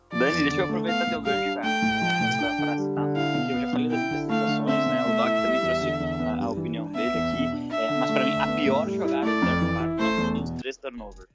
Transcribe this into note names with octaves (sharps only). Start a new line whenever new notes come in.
F3 D5
E2
D3
A3
B3 F5
A2
G3 F5
D4
A3 G5
A2
F3
A2
D4
D3
G3
D3
E4 F5
B2
B3
B2
E4 G5
D3
A3 F5
D3
C4 E5
B2
A3
E4
G3
E2
D3
E2
B3
G2
E3
D4
B3 E5
E2
B2
D4
D4 E5
D3
A3
D3
B3
A2
G3
E4
A3 D5
F2
E3
E4
A3 C5
E2
B2